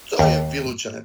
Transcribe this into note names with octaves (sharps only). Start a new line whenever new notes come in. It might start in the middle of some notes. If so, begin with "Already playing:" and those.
D#2